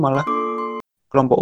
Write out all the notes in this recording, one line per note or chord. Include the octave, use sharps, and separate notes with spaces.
C6
A#3 D4 F4 A4 D6
C6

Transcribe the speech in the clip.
malah kelompok